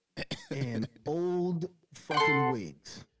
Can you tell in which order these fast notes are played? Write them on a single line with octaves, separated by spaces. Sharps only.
G5 F#5 C6 A4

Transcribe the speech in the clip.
and old fucking wigs.